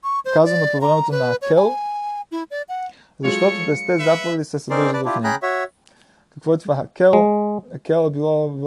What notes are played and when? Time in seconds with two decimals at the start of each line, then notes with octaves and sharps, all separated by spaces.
0.04 C#6
0.25 C5
0.45 D5
0.81 A#5
1.11 B4
1.42 C#5
1.56 G#5
2.32 E4
2.51 D5
2.69 F#5
3.24 F#3 G#3 F4 A4 C#5 C#7
4.00 B4 E5
4.70 C4 C#4 D#4 A#4 C5 D5
4.93 B4 D5 A5
5.05 D4 E4 F4 G4
5.24 C#4 G#4 G5 A#5 B5 F#6
5.42 F#4 C#5 E5
7.13 G#3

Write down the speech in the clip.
казана по времето на Акел, защото десете заповеди се съдържат в нея. Какво е това? Акел, Акел е било